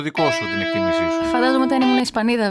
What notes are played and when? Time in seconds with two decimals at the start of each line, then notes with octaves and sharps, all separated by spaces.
0.18 E4
1.82 G4